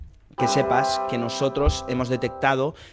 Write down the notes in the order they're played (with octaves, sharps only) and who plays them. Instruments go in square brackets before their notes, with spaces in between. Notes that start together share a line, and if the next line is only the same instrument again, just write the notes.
[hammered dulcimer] G3 C4 B4 E5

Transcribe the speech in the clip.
que sepas que nosotros hemos detectado